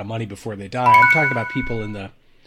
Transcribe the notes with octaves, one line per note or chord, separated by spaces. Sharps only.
B5
C#7
F#6
C#7